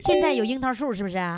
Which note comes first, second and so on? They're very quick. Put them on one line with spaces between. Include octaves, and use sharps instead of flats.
G5 D5 F#4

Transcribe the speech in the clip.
现在有樱桃树是不是？